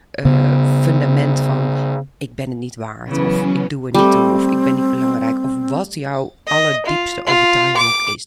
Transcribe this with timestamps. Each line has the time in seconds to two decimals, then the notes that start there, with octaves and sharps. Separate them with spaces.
0.25 C#3 B3
3.07 C#3 E3 F#3 B3 C#4
3.94 G3 A3 C4
6.47 D#5
6.86 F4
7.27 F4
7.77 D6